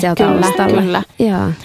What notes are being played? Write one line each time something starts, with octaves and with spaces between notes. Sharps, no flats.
F#5
D4
F4
B4
F#4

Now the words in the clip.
siellä Kyllä, taustalla. kyllä. Joo.